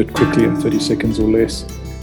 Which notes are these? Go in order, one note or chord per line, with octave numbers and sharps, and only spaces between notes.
D#3 F3 C#4 D4 E5 F5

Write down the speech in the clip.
it quickly in 30 seconds or less.